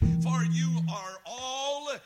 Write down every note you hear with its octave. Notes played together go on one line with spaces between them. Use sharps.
D#3 E3